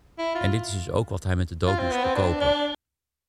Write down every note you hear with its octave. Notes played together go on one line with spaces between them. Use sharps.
E4
F4
F4
C4
B3
C4
D4
D4